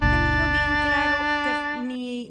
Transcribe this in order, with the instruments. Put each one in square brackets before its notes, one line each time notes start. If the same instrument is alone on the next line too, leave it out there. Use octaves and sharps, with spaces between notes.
[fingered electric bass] F#1 C#2 A#2 [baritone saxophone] D4 [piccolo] A6